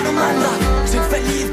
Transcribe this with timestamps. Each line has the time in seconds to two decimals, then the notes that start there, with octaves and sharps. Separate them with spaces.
0.17 A#2 G3 E4
0.36 C4
0.65 C4
0.77 C#4
0.97 E4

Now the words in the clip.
no manda. Soy feliz